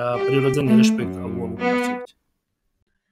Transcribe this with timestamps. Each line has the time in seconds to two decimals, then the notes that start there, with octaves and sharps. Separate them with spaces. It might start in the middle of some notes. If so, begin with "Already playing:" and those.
0.15 G4
0.64 A3
0.98 F#2
1.58 B3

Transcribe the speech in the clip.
prirodzený rešpekt a vôľu pracovať.